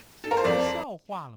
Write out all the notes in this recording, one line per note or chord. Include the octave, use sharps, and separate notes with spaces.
A4
A#4
C5
F2 D5